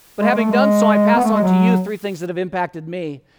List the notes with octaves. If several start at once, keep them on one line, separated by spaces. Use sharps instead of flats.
G#3
G#3
A3
G#3
B3
A3
G#3
F#3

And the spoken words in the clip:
But having done so, I pass on to you three things that have impacted me.